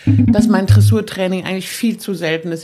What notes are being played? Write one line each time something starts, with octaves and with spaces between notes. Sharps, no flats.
G#2 C4 D4
B3 C#4
A#3 C4
A3 B3
G#2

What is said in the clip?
dass mein Dressurtraining eigentlich viel zu selten ist.